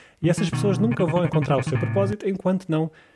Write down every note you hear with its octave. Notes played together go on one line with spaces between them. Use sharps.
D#3
E3
B2 D#3
C3
D#3
C3
D#3
C3
D#3
C3
D#3
C3
D#3
A2 C3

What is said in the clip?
e essas pessoas nunca vão encontrar o seu propósito enquanto não